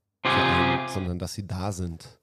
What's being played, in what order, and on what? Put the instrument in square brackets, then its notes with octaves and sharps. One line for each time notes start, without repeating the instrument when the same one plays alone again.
[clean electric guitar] C3 F4 G4 G#4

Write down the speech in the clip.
für einen, sondern dass sie da sind.